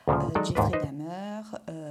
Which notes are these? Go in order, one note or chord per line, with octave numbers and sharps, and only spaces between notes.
D2 A#2 C#3 F3
F#3 G#3 D#4 A4 D5
D#2 G#2 D4 B4
D#4 B4 C5 D#5